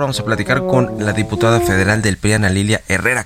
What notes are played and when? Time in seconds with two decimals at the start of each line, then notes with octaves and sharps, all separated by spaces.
0.12 G#2
0.46 F#3
0.85 A2
1.36 F4
1.72 F2